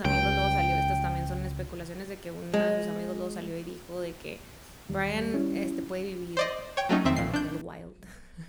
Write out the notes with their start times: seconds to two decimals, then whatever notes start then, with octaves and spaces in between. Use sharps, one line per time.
0.05 C#2 G5
2.54 G#3
4.90 D#2 G3
5.34 C#4 E4
6.37 C5 D5 D#5
6.77 C#5 G5
6.89 F#3 A3 C#4 D#4
7.04 F2 D#3 C4 E5
7.16 B1 A#2 C7
7.34 D4 G6